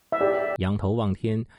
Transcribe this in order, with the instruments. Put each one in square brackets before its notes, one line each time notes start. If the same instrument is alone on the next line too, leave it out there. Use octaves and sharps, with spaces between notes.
[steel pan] E5
[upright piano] G4 [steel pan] D5